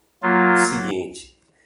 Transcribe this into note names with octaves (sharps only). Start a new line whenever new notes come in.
F#3 A#3 F4